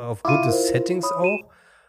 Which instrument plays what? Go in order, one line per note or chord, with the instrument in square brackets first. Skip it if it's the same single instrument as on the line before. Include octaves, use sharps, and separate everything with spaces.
[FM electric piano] E4 F4 [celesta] D6 D#7
[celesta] A#4 C5
C#5 B5 D#6
F#4 D#7 E7